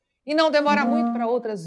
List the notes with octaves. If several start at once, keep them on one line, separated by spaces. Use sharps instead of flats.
D4
G#3
A#3